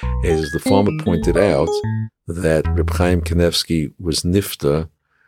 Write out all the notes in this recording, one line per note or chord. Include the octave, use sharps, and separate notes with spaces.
B1
G4
G#6
C4
D#3
A3
A1
D5
C#4
G#4
A2
E2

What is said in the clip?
As the farmer pointed out that Reb Chaim Kanievsky was nifta